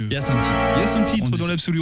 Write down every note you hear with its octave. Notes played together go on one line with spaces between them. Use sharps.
A#1 A3 A#3 C#4 E5 G5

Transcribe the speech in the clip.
euh, Il y a 5 titres. Il y a cinq titres On dans l'absolu.